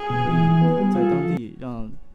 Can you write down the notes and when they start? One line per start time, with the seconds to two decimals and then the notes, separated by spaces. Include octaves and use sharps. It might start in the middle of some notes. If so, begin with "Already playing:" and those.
Already playing: G#4
0.10 B2
0.27 E3
0.45 E3
0.61 B3
0.78 G3
0.95 F4 A4
1.12 F3